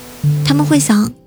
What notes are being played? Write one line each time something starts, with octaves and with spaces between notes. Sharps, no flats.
D3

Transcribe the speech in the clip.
他们会想：